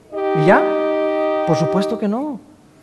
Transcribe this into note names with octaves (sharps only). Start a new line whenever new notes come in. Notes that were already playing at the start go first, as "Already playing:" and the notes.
D#4 G4 D#5